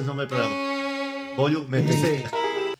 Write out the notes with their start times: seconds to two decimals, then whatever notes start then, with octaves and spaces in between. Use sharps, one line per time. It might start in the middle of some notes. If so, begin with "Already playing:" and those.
Already playing: G#4 B4
0.31 C#4
1.83 D#4
2.33 E4 A#4
2.44 G#4
2.56 G4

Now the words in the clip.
es nombre del programa. Volumétrica. Sí.